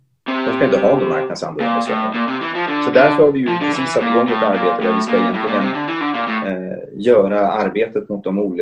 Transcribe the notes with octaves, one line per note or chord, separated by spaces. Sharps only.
C3
A#2
A2
A#2
C3
E3
F3
D3
D3
F3
D3
E3
A#2
A2
A#2
A2
A#2
A2
A#2
C3
D3
E3
D3
A#2
A2